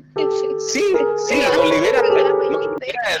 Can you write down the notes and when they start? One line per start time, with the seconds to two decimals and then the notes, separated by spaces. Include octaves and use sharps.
0.16 G4 A4
0.94 G#4 A#4
1.32 B4 C#5
1.45 B4 C#5
1.59 B4 C#5
1.71 B4 C#5
1.84 A4 B4
1.97 G#4 A#4
2.10 G4 A4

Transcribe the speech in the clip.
Sí, sí, nos libera.